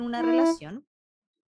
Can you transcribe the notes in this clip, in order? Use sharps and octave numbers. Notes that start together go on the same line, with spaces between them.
E4